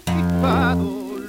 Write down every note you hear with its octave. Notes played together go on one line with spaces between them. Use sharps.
F2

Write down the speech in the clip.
quitado